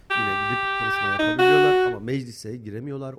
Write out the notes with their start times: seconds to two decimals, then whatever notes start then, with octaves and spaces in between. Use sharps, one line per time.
0.11 G4
1.19 D#4
1.39 F#4